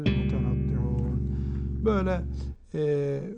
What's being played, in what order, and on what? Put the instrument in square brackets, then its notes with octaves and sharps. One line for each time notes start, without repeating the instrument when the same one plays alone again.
[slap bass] C#2 A#2 G3